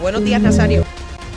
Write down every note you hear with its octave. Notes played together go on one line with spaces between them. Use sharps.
G#3
E2